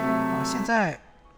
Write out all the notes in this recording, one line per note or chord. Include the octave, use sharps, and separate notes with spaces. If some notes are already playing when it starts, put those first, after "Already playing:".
Already playing: C3 F#3 A3 E5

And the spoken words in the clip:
啊，现在